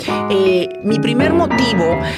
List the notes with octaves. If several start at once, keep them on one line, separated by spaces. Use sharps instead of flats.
G#2 G#3 F#4 A#5 B5 D6
F#4 E5 D#7
D3 D#3 G#3 C#4
C#2 F#2 G3 A3
F2 C#3 A3 A#3 A#5 B6
D#2 E5 C7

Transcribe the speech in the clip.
eh, mi primer motivo